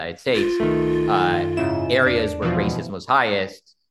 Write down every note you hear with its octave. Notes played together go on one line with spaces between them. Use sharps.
F1 F4
C2 D#3 A3
F#2
G#2 C#3 E4 E7
E2 D4
B2 E3 F3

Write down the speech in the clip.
United States, uh, areas where racism was highest,